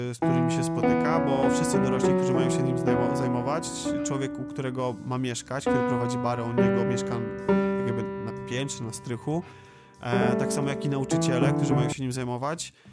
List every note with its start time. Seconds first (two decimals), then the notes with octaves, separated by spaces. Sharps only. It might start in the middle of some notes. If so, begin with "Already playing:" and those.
0.22 E3
0.83 B3
1.13 C#4
1.43 B3
1.73 G3
2.04 F#3
2.34 E3
2.87 B3
2.94 C#4
3.85 D4
5.66 B3
6.58 G3
7.49 G3
10.13 G3
10.21 A3
11.11 E3
11.41 D3
11.71 D3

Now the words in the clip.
z, którymi się spotyka, bo wszyscy dorośli, którzy mają się nim zajmować, człowiek, u którego ma mieszkać, który prowadzi barę, on niego mieszka tak jakby na piętrze, na strychu, e, tak samo jak i nauczyciele, którzy mają się nim zajmować,